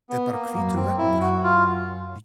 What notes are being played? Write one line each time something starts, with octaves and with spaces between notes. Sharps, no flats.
B3
A#3
F#2 A#3
C4
F#2 E4
F#4
F4